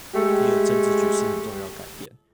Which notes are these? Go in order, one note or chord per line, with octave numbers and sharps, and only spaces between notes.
G#3 A3 G4